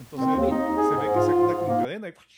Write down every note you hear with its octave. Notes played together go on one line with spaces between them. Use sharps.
C4
D#2
D#4
G#4
G#2
F4
G#2
A#3